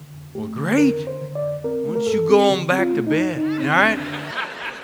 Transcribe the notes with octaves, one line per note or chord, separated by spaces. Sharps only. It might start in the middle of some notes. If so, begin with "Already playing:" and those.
Already playing: D3
F2
A3 G4
D3
F2 A#4
D3
C5
D3
D5
F2
C4 A#4
A3
A#4
G2 A4
C4
D3 G4
C4
F4
A3
D#4
G2
D3 D#4
C4
F2 D4
D3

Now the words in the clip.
well, great. Why don't you go on back to bed? All right?